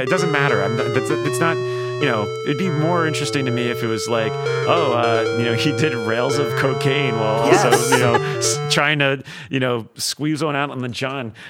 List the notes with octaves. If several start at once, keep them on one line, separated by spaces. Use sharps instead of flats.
G4
D3 G#4
D3
C3 A4
C3
A#2 G#4
A2 G4
A#2 F4
B2 F#4
A4
C3
B2
A2
A#2
B2
C#3
C3 A#4
A#2 A4
G#4
A2
A#4
A4
A#4
A#2 A4
C3
C#3
A#4
A4
G#4
D3 G4
A#2
A4
D3